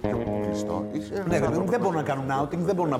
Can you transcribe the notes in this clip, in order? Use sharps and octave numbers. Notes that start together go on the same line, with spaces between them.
G#2
A#2
G#2
G#2
A#2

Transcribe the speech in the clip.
πιο κλειστό. είσαι ένας Ναι, γιατί άνθρωπος δεν μπορούν να με κάνουν λίγο outing, δεν μπορούν να